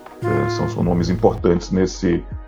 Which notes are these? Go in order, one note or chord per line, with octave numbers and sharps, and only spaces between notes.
A2 F4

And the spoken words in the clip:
É, são, são, nomes importantes nesse,